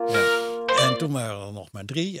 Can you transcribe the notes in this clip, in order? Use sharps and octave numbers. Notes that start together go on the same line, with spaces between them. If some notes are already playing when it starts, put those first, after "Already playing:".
Already playing: A#3 F4
A#4
C5
D5